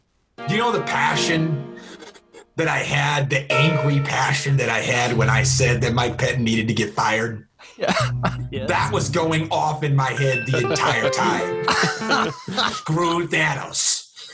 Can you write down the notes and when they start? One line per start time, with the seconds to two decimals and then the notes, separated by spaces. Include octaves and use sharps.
0.38 A#3 G4 G#5
1.12 F#2 F3 G#3
3.50 A4 A#4 D#5
5.15 C#2 F#2 C3 D4
8.00 A1 B2
8.56 G#2 G#3 A3
8.77 D2 G#2 C#3
10.17 G6
10.32 E7
10.64 G4
11.05 C5
11.24 F3
11.40 A4
12.01 A3